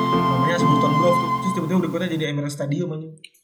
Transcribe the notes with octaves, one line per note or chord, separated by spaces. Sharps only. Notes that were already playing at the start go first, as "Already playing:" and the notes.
Already playing: C3 F3 A3 C6
C3 F3 A3
C3 F3 A3 C6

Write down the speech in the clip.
Namanya Asburton Grove tuh. Terus tiba-tiba berikutnya jadi Emirates Stadium aja.